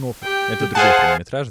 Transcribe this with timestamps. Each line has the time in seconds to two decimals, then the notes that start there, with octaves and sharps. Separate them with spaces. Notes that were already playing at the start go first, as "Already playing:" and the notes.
0.23 G4 G5
0.75 G#4 C5 F5 F#5 G#5 A5